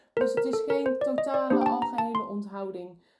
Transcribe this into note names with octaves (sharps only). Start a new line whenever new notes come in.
A#4
C5
A#4
A4
A#4
C5
D5
D#5
D5
A#3 D4 G4 C5
G5
A5
A#5
A5
C6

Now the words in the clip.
Dus het is geen totale, algehele onthouding.